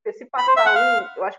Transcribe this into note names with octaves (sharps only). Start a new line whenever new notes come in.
B5
C5
E5
F#5
F5